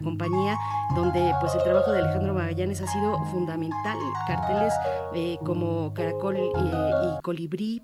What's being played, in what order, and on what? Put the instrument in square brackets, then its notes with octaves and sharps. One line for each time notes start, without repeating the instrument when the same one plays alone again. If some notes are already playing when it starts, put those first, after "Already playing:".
Already playing: [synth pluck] G#2 D#3
C#6
G#5 C6
A#5 C#6
G#5 C6
F2 C#3 G#5 C6
F5 G#5
F5 G#5
F#5
C#5 F5
C5 D#5
C5 D#5
C#5 F5
F#5
C#5 F5
F#2 D#3
A#5
G#5 C6
G#2 D#3
G#5 C6
A#5 C#6
G#5 C6
F#5 A#5
F2 C#3 F5 G#5
D#5 F#5
F5 G#5
F#5 A#5
A#4 C#5
G#2 D#3
G#4 C5
G#4 C5
F2 C3 D#3 F5 G#5
D#5 F#5
C#5 F5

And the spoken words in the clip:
compañía, donde pues el trabajo de Alejandro Magallanes ha sido fundamental, carteles eh, como Caracol y, Colibrí,